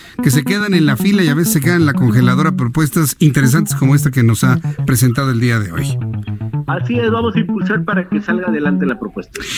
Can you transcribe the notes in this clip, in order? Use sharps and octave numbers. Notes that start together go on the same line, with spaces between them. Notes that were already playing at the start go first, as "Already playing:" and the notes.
B3
B3
B3
G#3
F#3
G#3
F#3
G#3
B3
A3
B2
G#2
F#3
G#3
F#3
A3
G#3
C#3
D3
F#3
E3
D3
C#3
C#3
B2
A2
G#2
G#2
A2
D3
C#3
B2
A2
G#2
F#2
E3
A3
F#3
E3
F#3
G#3
A3
A3
F#3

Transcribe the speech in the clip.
Que se quedan en la fila y a veces se quedan en la congeladora propuestas interesantes como esta que nos ha presentado el día de hoy. Así es, vamos a impulsar para que salga adelante la propuesta.